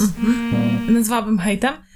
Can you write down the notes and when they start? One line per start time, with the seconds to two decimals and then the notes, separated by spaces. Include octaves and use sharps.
0.17 A#3
0.51 A#2 G3 B3